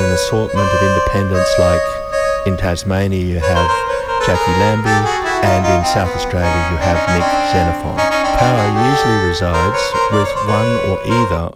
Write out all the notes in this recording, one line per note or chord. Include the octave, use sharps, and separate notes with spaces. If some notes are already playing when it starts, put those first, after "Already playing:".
Already playing: B4 C#5
C#5
C5 D5
C#5 D#5
C#5 D#5
B4 C#5
A#4 C5
A#4 C5
B4 C#5
A#4 C5
A4 B4
G#4 A#4
G4 A4
F#4 G#4
E4 F#4
D#4 F4
D#4 F4
C4
B3
C#4 D#4
C4 D4
C#4 D#4
C#4 D#4
C4 D4
C#4 D#4
C#4 D#4
C4 D4
C4 D4
F#4 G#4
G4 A4
A#4 C5
B4 C#5
A#4 C5
D5
C#5
C5
B4 C#5
A#4 C5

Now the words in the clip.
an assortment of independents like in Tasmania you have Jacqui Lambie, and in South Australia you have Nick Xenophon. Power usually resides with one or either